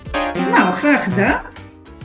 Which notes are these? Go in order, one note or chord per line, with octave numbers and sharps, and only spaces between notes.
D4 D#4 F4 G#4 C#5 G5
F3 F#3 C4
C5
B2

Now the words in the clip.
Nou, graag gedaan.